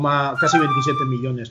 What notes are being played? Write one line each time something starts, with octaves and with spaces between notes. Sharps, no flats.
F6
E6
G5
D#6
D6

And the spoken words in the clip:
más, casi 27 millones